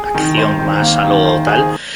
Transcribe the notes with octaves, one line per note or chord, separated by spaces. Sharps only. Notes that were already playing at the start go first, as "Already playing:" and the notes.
Already playing: G#4
D#3
C5
D#3
A#3
D#3
C5
G#4